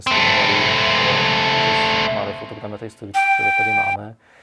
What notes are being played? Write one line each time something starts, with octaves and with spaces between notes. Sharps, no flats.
A3 C4
G5